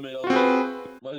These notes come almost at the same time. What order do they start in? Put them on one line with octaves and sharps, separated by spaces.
F4 F#4 C4 G#4 B4